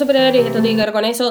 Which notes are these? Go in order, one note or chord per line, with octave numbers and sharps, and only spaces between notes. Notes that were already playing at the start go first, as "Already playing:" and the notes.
E3
C3
A3